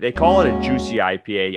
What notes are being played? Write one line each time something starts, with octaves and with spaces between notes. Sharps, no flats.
D#2 F#3 G#3 A#3 C#4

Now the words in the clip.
They call it a juicy IPA.